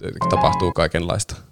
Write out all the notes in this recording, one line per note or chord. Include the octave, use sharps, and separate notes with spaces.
F1 C6
G#5
B5